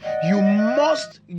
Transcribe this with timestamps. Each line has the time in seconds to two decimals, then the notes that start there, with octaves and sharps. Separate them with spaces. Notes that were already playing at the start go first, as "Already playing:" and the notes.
0.03 D5 D#5 F#5 G5
0.56 D#5 E5 F#6